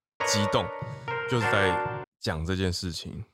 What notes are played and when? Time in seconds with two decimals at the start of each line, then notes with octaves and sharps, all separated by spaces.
0.20 D4 A#4 B4 C#5 D#5 A#5
1.08 A#4 C5
1.41 D4 F#4 A#4 C5 A5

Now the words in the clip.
激动，就是在讲这件事情。